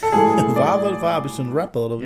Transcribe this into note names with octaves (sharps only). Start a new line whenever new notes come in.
A4
A2 E3 G3 G#4
D5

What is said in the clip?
war, war, war, bist du ein Rapper oder wie?